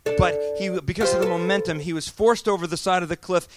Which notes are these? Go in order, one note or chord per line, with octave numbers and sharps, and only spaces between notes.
D4 A4
F4 G4 C5
A4 B4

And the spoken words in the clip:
But he, because of the momentum, he was forced over the side of the cliff.